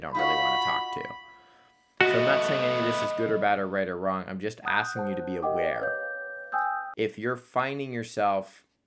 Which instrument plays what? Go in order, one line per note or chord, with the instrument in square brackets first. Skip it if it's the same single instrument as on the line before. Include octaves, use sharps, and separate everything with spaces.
[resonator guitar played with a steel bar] D#4 F4 F#4 [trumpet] B5
[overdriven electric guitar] A3 B3 [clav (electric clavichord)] F#4 [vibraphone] D#5
[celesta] F#5 D#6 F#6 G6
C5 F#5 A5
G4 A#4 D#5 F#5 G5 D6
B4 C#5 F5 G6
G5 G#5 D#6 E6 G6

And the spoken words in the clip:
don't really want to talk to. So I'm not saying any of this is good or bad or right or wrong. I'm just asking you to be aware. If you're finding yourself